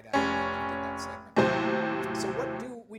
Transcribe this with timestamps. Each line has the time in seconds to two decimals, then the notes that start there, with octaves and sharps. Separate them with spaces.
0.13 F1 C#4
1.37 D#2 A2 C3 F#3 C5